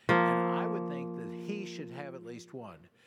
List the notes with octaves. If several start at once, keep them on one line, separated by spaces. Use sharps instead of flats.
F3 A#3